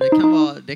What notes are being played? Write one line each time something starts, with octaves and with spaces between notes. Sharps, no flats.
C5
D#4
D#4